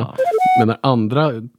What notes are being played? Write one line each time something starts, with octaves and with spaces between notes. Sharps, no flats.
C5
F5
A4
F#5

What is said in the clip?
Ja. Men när andra